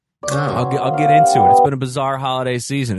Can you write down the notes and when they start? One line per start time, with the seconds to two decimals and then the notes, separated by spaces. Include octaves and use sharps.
0.23 D5
0.31 C#4 C#5
0.52 F#3 C5
0.72 A#3 D#5
0.93 D4 F5
1.09 G3 F#5
1.24 G5
1.35 B3
1.41 F#5
1.48 D#5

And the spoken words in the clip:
I'll Oh, get, I'll get into it. It's been a bizarre holiday season.